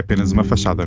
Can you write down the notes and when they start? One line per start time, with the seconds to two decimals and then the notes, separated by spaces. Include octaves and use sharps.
0.09 F#2 G3
0.31 A1 E2
0.51 G#1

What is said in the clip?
apenas uma fachada,